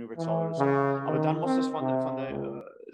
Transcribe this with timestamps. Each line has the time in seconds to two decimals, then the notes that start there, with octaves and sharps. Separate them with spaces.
0.17 E3
0.57 C#3
1.07 D#3
1.44 C4
1.79 C3
2.29 C#2